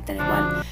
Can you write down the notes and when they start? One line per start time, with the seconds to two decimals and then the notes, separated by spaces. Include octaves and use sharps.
0.19 D2 C#3 F3 D4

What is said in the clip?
tal y cual,